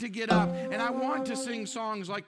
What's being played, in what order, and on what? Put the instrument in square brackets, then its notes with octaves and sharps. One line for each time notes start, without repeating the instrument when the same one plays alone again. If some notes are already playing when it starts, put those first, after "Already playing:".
[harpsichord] F3 [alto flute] C4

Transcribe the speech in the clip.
to get up and I want to sing songs like